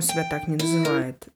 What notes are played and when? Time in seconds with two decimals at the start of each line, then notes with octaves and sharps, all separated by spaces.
0.09 G5
0.59 E4
0.85 A#4